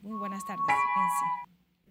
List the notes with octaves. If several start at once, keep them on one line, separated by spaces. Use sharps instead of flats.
C#6
G#5 B5 B6 D7